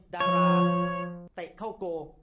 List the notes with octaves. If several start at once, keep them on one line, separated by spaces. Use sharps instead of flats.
F3 C#5